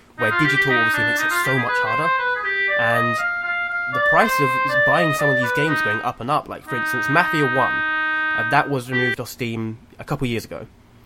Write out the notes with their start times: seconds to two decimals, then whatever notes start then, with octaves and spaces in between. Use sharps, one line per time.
0.19 D#4
0.31 F4
0.44 G4
0.56 G4
0.69 D#4
0.93 D4
1.18 D#4
1.31 F4
1.44 G4
1.56 G#4
1.69 B4
1.86 C5
2.02 C5
2.18 B4
2.36 G#4
2.44 G4
2.69 D5
2.93 D#5
3.19 F5
3.43 F5
3.69 F5
3.93 D5
4.18 C5
4.69 D5
4.93 D#5
5.19 D5
5.43 B4
5.68 D#4
6.68 D#4
8.92 G4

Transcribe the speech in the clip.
Where digital obviously makes it so much harder, and the price of buying some of these games going up and up. Like for instance, Mafia One, uh, that was removed off Steam a couple years ago,